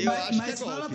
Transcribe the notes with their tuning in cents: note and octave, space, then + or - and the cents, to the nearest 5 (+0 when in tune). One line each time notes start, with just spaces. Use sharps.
D5 +0 F#5 -25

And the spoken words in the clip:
Eu mas acho que mas é fala golpe.